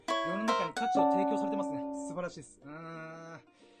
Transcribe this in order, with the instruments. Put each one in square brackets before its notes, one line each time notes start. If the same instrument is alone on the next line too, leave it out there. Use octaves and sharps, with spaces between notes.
[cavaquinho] E4 C#5
A#4 C5 E5
F#5
[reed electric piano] C#4 D5 A5